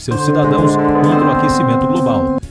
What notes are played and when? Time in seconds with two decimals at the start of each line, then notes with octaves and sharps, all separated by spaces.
0.11 D3 C5
0.28 D3
0.44 G#3
0.62 D3
0.79 D3
0.95 B3
1.12 C4 C5